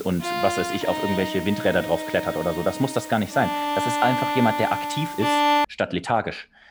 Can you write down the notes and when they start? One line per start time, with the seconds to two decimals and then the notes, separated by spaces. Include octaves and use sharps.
0.21 F4
0.83 D#4
1.45 D#4
3.32 D4
5.21 D4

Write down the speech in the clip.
und was weiß ich, auf irgendwelche Windräder drauf klettert oder so. Das muss das gar nicht sein. Das ist einfach jemand, der aktiv ist, statt lethargisch.